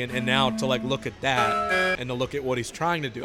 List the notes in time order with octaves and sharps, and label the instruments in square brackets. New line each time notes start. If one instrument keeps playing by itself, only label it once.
[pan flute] A3
[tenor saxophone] G#3 [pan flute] F5 [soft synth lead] E6
[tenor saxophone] F#3 [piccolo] G#6 [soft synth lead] D7